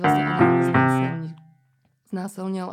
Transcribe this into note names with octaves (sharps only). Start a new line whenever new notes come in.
D2
C3 F3
C3